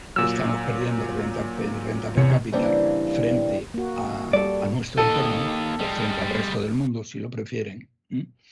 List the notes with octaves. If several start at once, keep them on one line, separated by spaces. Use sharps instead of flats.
A#2 F#3 E6
E2 C3 C#5 C#7
C#3 E3 G3 A#3 C4 D4
A#3 F#4
G3 A4 D5
D#2 A4 D#5
G3 G#3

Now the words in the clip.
estamos perdiendo renta, renta per cápita frente a, nuestro entorno, o frente al resto del mundo, si lo prefieren,